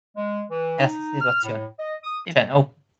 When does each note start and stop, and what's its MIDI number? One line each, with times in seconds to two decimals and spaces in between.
0.17 0.43 56
0.51 0.78 52
0.80 1.18 63
1.21 1.41 89
1.44 1.65 45
1.79 1.95 75
2.04 2.20 87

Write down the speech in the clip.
È la stessa situazione. Cioè, opp-